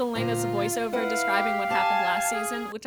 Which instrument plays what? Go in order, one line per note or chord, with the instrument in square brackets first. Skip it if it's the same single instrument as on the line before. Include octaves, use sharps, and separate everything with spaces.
[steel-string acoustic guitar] D2 A#2 A#5 [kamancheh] F4
[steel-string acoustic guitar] E4 B4 F#5 [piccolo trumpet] F5
[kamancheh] G4
[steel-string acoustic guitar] G4 [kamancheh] G#5 A5
[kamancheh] G#4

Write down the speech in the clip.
Elena's voiceover describing what happened last season, which